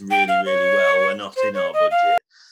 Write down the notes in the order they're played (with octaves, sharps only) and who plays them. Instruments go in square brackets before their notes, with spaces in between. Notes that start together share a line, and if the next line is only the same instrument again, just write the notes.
[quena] G5
F5
C#5
C5
C#5
D#5
F5